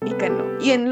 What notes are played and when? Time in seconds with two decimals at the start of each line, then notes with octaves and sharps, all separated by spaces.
0.02 C3 G3 B3 A4
0.11 B4
0.21 A4
0.30 G4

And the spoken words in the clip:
y qué no? Y en